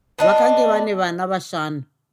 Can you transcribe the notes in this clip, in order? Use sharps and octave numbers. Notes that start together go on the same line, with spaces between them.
B3 D4 D#5